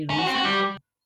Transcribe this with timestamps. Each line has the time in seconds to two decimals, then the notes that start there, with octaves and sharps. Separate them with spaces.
0.10 C#4
0.18 F#4
0.27 C4
0.35 F#4
0.44 G3